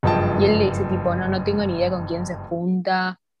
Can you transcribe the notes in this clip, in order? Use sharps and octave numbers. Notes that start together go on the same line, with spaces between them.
F#1 G2 F3 D#5 G5 A5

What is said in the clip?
Y él le dice tipo, no, no tengo ni idea con quién se junta.